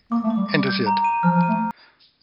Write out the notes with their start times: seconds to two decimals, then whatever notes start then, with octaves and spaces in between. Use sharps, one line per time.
0.11 A#3 D6
0.24 A3
0.30 D6
0.37 G3
0.49 G3 D6
0.67 G6
0.86 A#5
1.04 D#7
1.23 F3 F6
1.36 F3
1.43 D#7
1.49 A3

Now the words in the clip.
interessiert.